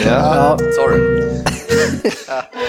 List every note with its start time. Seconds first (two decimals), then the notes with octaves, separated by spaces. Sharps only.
0.03 C#2 C3 D#3 F#3 B3 C#5
0.20 C5
0.30 B4
0.58 A#4
0.86 C#2 C3 D#3 F#3 B3
1.70 F2 C#3 F#3 A3 C4 A#4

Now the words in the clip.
Ja, Sorry. Ja,